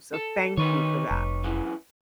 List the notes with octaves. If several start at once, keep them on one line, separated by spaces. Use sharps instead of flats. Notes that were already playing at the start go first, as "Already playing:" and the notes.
A4
D#3 D#4 B4 C#5
F1
F#2 E3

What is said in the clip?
So thank you for that.